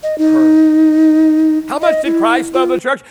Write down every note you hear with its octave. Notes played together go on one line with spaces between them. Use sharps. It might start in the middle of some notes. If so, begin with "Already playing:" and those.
D#5
D#4
D#5
E4
F4